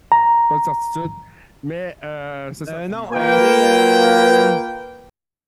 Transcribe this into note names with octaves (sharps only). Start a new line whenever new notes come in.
A#5
A#3 F4 B4 G5